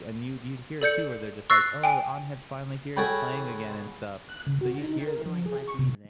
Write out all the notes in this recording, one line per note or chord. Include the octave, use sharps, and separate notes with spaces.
A4 D5 G6 C#7
C#6 E6 F#6 A6 A#6 C7
G5 G#5
F#4 G#4 A4 C#5 G5 B5
F#6
C#3
F#4
D#4
A#4
F3
G#4
C#6
C3